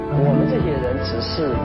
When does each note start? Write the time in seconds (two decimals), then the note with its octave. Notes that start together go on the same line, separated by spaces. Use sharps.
0.11 D3
0.19 E3
0.26 A#3
0.34 D#4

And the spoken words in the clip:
我们这些人只是